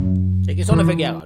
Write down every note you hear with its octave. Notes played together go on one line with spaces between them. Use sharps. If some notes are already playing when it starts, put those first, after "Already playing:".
Already playing: F#2
E3